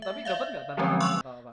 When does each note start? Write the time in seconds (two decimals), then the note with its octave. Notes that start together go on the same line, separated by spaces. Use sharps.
0.02 E5
0.25 D5 E5 F5
0.77 D3 F3 F#3 G#3 C4 C#4
1.00 C6 C#6 E6 F#6